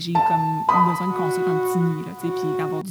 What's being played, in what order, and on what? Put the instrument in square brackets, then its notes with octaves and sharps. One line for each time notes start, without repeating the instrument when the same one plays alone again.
[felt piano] A5
B5 D#6
[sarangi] F#4
F#4